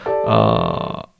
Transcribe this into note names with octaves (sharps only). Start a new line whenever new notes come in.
G4 A4 D5 A5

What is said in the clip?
呃。